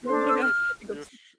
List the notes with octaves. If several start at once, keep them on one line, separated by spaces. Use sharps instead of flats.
D4 A4 C5 C6
D6
E6
F6